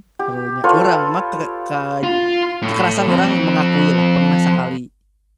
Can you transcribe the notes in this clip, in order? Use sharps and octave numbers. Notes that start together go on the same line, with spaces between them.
G4
F4 A4 B4 C#5
F4
A2
F2 C4